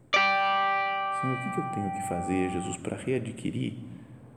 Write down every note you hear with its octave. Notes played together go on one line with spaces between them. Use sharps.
G4 D5